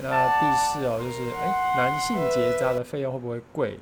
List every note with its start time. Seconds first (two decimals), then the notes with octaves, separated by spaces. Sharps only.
0.12 D5 F#5 A5
0.99 A#4 C6
1.35 F#5
2.15 B4 E5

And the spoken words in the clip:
那第四哦，就是哎，男性结扎的费用会不会贵？